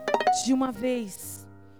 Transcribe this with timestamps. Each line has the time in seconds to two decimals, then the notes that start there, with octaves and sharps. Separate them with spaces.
0.08 D5
0.14 A#5
0.20 D#5
0.27 F#5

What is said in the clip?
de uma vez